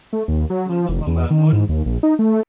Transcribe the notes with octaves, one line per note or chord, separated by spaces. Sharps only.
A3
D#2
F#3
F3
F1
E2
D#3
G#2
D#2
A#1
D#4
A3